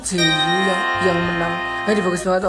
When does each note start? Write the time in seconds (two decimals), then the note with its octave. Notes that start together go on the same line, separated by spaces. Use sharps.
0.18 A3 C4 F4 D#5 G5 A#6